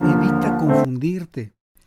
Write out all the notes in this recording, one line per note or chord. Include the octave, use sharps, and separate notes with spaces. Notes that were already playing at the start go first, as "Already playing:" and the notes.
Already playing: D#2 D3 F3 A#3
D3 A3 C4